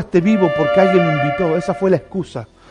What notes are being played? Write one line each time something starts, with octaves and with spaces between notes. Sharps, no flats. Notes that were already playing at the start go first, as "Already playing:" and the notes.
D5 F5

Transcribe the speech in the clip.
este vivo porque alguien lo invitó, esa fue la excusa.